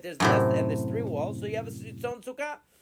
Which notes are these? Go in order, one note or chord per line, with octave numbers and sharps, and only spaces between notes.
F#2 A2 C3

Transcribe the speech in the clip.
There's less, and there's three walls, so you have a, its own sukkah,